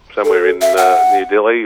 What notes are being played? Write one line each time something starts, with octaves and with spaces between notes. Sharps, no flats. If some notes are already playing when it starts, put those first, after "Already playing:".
A4
E5
F#5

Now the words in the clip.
somewhere in uh, New Delhi